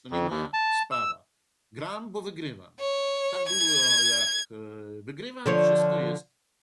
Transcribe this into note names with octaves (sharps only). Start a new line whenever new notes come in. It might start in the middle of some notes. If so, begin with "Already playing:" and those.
F2
D#2
A5
E6
C#5
G#6
D3 F3 C#5